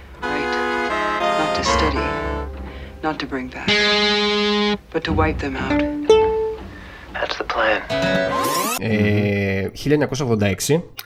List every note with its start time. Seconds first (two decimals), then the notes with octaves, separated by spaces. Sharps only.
0.23 B3 F4 G#4
0.90 F3 G#3 D#4 C5 E5
1.20 C3 F3 G#3 F4 D#5
1.66 A2 C#3 A#3 C#5 B5 C6
1.96 D3 E3 A4
3.68 G#3
5.70 D4
6.10 A4
7.90 C#3 B3 E5
8.02 F#3 B3
8.15 G4
8.31 C6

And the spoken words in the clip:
right? Not to study, not to bring back, but to wipe them out. That's the plan. Ε, 1986.